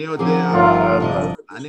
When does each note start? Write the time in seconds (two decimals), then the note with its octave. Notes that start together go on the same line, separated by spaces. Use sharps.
0.19 F3 C4 C#4 G#4 A#4 F#5 D6 D#6
0.52 G1 D3 D#3 A3 B3 F4
1.00 C3 F3 D4 D#5